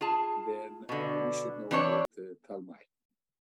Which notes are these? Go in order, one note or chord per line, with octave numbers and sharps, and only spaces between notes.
F4 G#4 A5
B2 D3
E3 C4 D4 C#5 D5